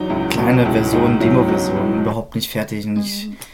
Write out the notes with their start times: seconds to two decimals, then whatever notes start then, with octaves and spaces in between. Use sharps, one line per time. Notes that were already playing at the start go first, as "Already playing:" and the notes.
Already playing: E2 F#3 D#4
0.10 C#2 E4
0.37 B2 F#4
0.65 C#2 E4
0.93 G#2 D#4
1.20 F#3 E4
1.48 F#3 D#4
1.76 G#2 E4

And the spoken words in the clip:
kleine Version, Demo-Version, überhaupt nicht fertig und nicht Mhm.